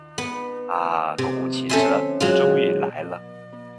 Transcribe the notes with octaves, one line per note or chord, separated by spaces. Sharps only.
B3
C3
C#4 A4 C5 E5 G#5 C6
F#3 G#3 F4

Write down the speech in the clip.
啊，公共汽车终于来了，